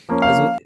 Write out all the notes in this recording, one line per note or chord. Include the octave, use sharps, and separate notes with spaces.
F3 A#3 C#4
F5